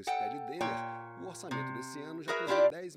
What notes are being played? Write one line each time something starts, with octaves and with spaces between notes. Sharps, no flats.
A4 F#5 G5
A#2 C#5 G5
C3
F#4 G#4 A#4 B4 E5
D4 E4 F4 G4 D5